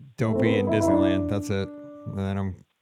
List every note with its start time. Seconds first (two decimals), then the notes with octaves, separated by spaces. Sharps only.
0.24 A3
0.35 C4
0.46 B3
0.67 E4
0.80 E4
0.88 D4